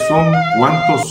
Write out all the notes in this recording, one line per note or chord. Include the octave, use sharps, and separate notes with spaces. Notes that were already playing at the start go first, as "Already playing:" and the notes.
Already playing: D#5
F5
F5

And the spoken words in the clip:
son, cuántos